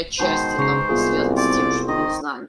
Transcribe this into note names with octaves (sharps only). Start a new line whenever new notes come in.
B2 D#3 G#3 C5
C#3 A#5 C#6 D6 C7
C2 B3 F4 G#4
C4 D5
D#3 D#5